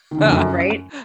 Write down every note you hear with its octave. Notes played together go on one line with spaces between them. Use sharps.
D#3
D3
F2
F#2